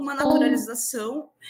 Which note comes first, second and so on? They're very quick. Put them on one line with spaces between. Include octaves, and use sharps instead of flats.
D4 C4 D#4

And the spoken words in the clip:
uma naturalização